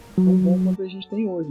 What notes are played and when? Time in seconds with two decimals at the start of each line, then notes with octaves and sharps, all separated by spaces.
0.18 F#3